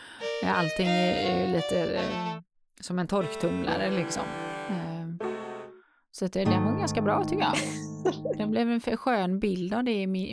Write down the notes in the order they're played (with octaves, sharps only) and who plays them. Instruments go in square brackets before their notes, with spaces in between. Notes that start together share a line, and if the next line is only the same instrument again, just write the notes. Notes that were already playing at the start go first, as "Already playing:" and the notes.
[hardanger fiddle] A#4 D5
D#5
D#4 F5
F#4
D5
A3 A4
[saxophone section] G3 A3
[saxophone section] D3 G3 [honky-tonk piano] E3
[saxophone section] C3 G#3 [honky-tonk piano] A3 F#4
[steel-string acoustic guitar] G#2 D#3 A3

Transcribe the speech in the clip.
allting är lite eh, som en torktumlare liksom. Så att den var ganska bra tycker jag. Det blev en skön bild av det i,